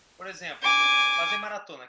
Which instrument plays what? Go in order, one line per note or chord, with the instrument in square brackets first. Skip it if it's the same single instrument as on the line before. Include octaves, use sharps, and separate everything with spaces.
[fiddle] G#5 D6